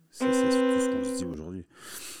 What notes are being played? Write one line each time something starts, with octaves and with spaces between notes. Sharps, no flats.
C4 B4